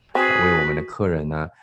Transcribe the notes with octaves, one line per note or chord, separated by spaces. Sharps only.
C4 F#4 G#4 B4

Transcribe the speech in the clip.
呃为我们的客人呢